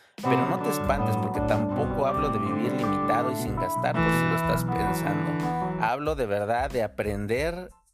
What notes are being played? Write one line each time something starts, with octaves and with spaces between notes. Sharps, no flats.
C3 B3
F#3
D3 D4
G2
A2 B3
F#3
A2 D4
G2
B2 C4
G3
C3 G4
A2
D3 C4
G3
G4
A2
A3
B2
E4
B1
E3 A3
B2
E4
B1
E3 B3
F#3
D3
D3
B3
F#3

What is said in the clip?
Pero no te espantes porque tampoco hablo de vivir limitado y sin gastar por si lo estás pensando. Hablo de verdad de aprender